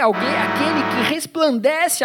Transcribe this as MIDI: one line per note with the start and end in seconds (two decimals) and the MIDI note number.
0.12 1.08 44
0.12 1.08 54
0.12 1.08 55
0.12 1.08 57
0.12 1.08 63
0.12 1.08 64